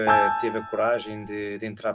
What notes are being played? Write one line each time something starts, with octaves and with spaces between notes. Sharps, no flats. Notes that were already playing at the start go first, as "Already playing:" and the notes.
G#5 A5 E6 G6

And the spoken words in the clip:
a, teve a coragem de, de entrar